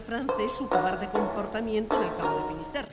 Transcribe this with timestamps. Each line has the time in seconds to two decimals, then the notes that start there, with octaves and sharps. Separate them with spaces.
0.29 C5
0.71 F#3 F4 F#5
1.15 E3 F#3 A3
1.91 D#3 A3 C4
2.22 F#3 D#4 A#4